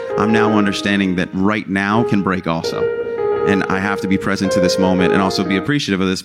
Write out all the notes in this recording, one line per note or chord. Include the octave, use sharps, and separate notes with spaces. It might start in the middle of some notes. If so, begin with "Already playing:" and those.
Already playing: A#4 C5
G#4
G#4
D#4
G#4
A#4
A#4
A#4
G#4
A#4
G#4
A#4
C5
A#4
A#4
G#4
F4
D#4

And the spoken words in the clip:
I'm now understanding that right now can break also. And I have to be present to this moment and also be appreciative of this